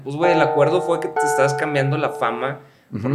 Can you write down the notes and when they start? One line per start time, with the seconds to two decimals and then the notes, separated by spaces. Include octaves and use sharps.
0.23 A#4 D#5 F#5 G5 A5
1.16 A4 F#5 A5 F#6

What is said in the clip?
Pues, güey, el acuerdo fue que te estabas cambiando la fama por Ujú.